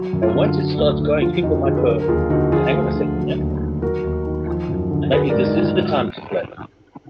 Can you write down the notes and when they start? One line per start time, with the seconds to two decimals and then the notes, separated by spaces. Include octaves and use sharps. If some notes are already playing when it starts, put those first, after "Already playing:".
Already playing: F#3
0.13 F#2
0.23 F4
0.35 D3
0.56 F#3
0.78 D2
1.00 D3
1.21 F3 F4
1.43 F2 D#4 F#4
1.65 D3 F4 G#4
1.77 B4
1.86 F#3 F#4 A#4
2.01 A#4
2.08 D#2 F4 G#4
2.30 D3 D#4 F#4
2.52 F3 F4 G#4
2.74 D2
2.95 D3
3.17 F#3
3.38 D#2
3.61 D#3
3.82 F#3 F#4 A#4
4.04 D#2
4.26 D#3
4.48 F3
4.69 F#2
4.91 D3
5.12 F#3 G#4 B4
5.29 A#4 D5
5.35 G#2
5.45 D#4
5.57 D#3 F4
5.78 F#3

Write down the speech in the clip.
And once it starts going, people might go, hang on a second, yeah? maybe this is the time to play.